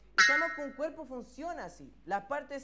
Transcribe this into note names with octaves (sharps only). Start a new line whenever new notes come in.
E6 F#6 G#6 A#6 C7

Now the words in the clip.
Y sabemos que un cuerpo funciona así, las partes